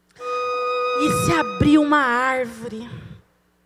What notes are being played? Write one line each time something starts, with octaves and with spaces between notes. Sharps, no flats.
B4 D#6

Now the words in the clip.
E se abriu uma árvore.